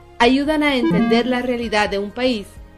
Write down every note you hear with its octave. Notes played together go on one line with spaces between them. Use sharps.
E4
F3
A#3